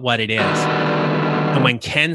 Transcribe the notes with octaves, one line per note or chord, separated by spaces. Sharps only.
D3 D#3 G3 B3 F#4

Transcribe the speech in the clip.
what it is. And when Ken